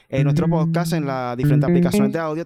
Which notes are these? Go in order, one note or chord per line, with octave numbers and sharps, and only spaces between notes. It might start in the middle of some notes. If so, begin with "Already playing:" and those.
D3
F3
E3
D3
F3
G#3